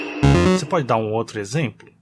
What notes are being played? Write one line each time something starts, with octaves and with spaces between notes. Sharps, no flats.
C#2 C#3
F2 F3
F#3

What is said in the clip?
Você pode dar um outro exemplo?